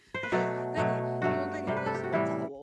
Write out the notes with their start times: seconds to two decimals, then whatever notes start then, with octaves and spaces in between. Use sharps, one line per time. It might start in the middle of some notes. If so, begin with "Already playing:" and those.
0.14 C5
0.23 B4
0.32 B2 F#3 A3 A4
0.77 B2 F#3 A3
1.22 G2 F#3 A3 F#4
1.67 C3 G3
1.77 B4
1.86 A4
1.94 G4
2.04 F#4
2.13 A2 E3 G3 E4